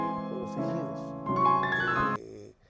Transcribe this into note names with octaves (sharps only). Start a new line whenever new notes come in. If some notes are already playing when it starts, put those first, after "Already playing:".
Already playing: E3 G#3 C4 G#5 C6
C#3 E3 A3 C#4 E4
C3 F#3 C#4 C6
C#6
G#5 C6
A6
G#6
F#6
E6
C#3 G#3 C4 C6 D#6